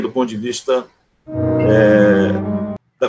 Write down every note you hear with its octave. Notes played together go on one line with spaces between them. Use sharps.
F#2 B2 A#3 D#4
G2 G3 A3
G#3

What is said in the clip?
do ponto de vista é, da